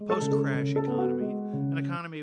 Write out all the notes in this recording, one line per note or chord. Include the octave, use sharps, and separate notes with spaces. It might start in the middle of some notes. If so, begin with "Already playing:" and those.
Already playing: G#3
A4
C#3
A4
C#3
A4
B3
F#4
G#3
C#3